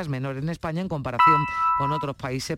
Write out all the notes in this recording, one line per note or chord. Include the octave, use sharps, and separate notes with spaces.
B5 E6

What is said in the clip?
es menor en España en comparación con otros países,